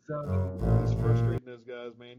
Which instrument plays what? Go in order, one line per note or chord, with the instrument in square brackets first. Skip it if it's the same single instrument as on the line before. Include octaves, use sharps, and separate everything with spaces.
[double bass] F#2
A1 A#2
A#2